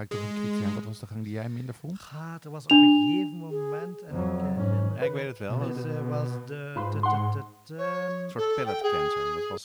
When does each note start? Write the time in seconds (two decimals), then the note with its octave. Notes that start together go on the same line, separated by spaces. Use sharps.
0.11 G#3
2.70 D4 F7
3.50 G#4
4.11 F2 F#3
4.53 G#2 C#4
5.02 B4
5.49 B2
6.76 G#2 F4 B4 C5
7.03 F#5 C6
7.77 C#5
8.38 A4
8.65 G5
8.82 G#4